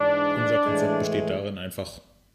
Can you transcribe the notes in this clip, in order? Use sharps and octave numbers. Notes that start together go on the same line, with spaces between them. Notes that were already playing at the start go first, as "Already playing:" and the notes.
Already playing: G#2 E3 G#3 D4
A2 E3 G#3